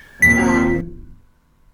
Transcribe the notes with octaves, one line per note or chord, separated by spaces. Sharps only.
D#2 A#2 C4 B6